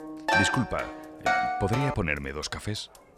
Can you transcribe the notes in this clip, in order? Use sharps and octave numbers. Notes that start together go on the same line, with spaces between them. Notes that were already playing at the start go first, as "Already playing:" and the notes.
Already playing: D#3
A5
F#3 G5
D#3
A#3 F#5
D3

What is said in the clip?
Disculpa, ¿podría ponerme dos cafés?